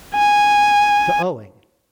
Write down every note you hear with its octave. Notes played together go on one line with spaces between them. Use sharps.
G#5